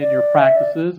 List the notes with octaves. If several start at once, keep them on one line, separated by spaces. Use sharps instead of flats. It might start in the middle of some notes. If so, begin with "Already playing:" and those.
D5
E5
D5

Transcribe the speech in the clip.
in your practices